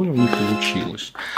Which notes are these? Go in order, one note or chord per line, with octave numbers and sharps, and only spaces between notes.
G#3 F4 G#4 C5 E6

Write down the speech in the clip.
у него не получилось,